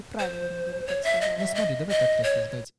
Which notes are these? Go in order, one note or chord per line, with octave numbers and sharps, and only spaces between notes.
C5
C#5
E5
D#5
E5
D#5
D#5
C#5